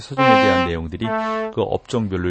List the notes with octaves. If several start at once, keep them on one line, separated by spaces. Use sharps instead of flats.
C4
A3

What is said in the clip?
서점에 대한 내용들이 그 업종별로